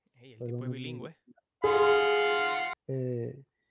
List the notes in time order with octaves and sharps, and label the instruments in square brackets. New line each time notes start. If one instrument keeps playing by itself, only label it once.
[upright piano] G#4 [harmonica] F5 F#5 C6